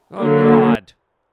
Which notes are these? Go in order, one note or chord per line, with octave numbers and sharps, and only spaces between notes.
D3 F#3 A#3